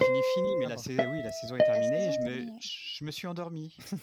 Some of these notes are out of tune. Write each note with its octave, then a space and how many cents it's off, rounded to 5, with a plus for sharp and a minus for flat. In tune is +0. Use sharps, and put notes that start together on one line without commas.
C5 -20
E5 -10
D#5 -20